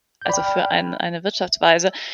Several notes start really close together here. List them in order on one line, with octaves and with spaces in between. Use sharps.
G6 D5 B5 G5 F6